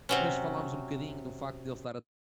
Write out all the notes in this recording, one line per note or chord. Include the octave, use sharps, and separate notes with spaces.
C3 F#3 C#4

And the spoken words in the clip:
mas falámos um bocadinho do facto de ele estar a